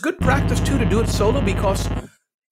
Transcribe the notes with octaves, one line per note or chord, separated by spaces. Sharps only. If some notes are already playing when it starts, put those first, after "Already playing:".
G#1 F2